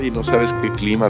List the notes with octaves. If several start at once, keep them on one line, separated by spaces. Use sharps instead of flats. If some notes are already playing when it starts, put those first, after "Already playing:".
F4